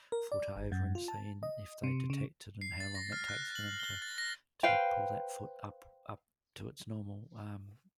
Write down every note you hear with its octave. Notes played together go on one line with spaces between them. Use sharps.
A#4
D5
G1
F#2
F4
A5
D#5
C3
C#3
C7
A6
A#6
F6
F#6
F#7
G7
A6
A#6
B4 C5 F5 G5